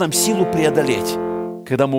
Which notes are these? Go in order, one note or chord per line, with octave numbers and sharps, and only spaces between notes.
F3 A3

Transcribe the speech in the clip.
нам силу преодолеть, когда мы